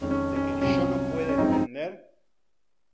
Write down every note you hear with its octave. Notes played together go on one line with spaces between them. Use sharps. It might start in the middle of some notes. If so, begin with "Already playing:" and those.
Already playing: F2 D#3 G#3 C#4
C#4
C#4
C2 C3 F#3 C#4
C#4
G#1 F#2 F3 G#3 C4 D#4
D#4